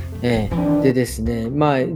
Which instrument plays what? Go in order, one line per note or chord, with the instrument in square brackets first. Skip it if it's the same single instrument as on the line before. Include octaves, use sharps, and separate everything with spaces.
[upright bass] C3
C3
E3
[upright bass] D#3 [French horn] D4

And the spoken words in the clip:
えーでですね、まあ、